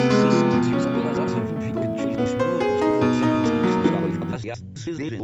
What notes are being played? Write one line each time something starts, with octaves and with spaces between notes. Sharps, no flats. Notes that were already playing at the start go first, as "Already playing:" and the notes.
Already playing: C3 A3 B3
G#3
F3
B2
C#4
A#3
F#3
A3
A3
E4
C#4
B3
C5
G#4
D#4
B2
D#4
A#3
F#3
E3
E3